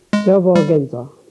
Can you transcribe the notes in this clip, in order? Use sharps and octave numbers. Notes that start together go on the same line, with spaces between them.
G#3
G3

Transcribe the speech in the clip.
Shobo Genzo,